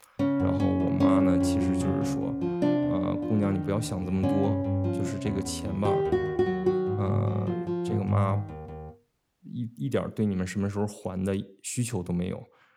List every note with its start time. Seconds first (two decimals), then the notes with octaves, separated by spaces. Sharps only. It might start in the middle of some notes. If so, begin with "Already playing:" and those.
0.19 C#3 C#4
0.40 F#2
0.59 F#2 C#4
0.80 E3
1.00 D3 C#4
1.20 F2
1.40 F2
1.60 F#3
1.80 C#3
2.01 D2
2.21 D2
2.41 F3
2.61 C3 D4
2.82 E2
3.02 E2
3.22 F3
3.43 D#3
3.63 D#2
3.83 D#2
4.03 F#3
4.23 D3 C#4
4.43 G2
4.64 G2
4.84 F3
5.04 C3
5.25 E2
5.45 E2
5.65 E3
5.85 D#3 G4
6.05 D#2
6.12 F#4
6.26 D#2
6.39 F#4
6.46 F#3
6.66 D#3 F#4
6.86 G#2
7.06 G#2
7.27 F#3
7.47 F3
7.67 F3
7.87 G#2
8.07 G#2
8.28 D#3
8.49 D#2
8.68 D#2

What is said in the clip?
然后我妈呢，其实就是说，呃，姑娘你不要想这么多，就是这个钱吧，呃，这个妈。一一点对你们什么时候还的需求都没有，